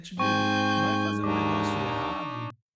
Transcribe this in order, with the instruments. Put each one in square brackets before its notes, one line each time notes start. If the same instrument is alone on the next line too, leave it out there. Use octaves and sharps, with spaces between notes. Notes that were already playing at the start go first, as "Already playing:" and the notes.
[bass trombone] G#2 [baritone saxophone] C4 [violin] G#5 G6 [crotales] C#6
[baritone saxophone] D#2 [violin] D4 D#4 [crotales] D6